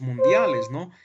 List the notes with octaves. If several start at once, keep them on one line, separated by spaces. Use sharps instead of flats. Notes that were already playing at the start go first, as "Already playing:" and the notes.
C5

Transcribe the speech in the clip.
mundiales, ¿no?